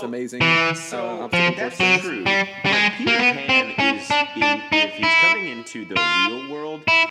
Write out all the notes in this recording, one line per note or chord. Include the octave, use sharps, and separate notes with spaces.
E3
F3
F#3
G3
G3
G#3
A#3
B3
C4
C#4
D4
D4
D#4
E4
F4
E4